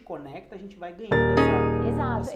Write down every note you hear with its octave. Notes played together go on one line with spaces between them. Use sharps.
D#1 A#4 A6
C#4 D#4 G#4